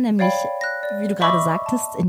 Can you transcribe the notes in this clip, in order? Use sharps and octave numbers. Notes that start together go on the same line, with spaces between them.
C#5 D5 F5 G5 B5
F#6 A#6
D5
D#5 E5 B5 C#6 D6 E6
A5